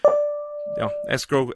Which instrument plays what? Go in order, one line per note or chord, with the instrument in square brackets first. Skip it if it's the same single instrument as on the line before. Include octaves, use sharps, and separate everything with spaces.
[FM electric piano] D5